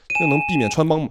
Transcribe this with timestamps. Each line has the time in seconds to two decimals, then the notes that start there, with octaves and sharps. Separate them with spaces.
0.10 D#7
0.15 G#5 E7